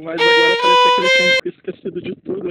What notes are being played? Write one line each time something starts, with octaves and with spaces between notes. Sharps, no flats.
A#4
B4
C5